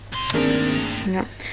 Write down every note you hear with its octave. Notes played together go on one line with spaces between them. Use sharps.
B1 C6
D#2 A3 C4 D4 G#4 A#4 G5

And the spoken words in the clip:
Ja.